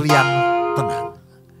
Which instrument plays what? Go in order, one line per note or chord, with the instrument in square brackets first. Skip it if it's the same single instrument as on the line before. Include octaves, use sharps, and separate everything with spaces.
[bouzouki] F4 G#4 A#4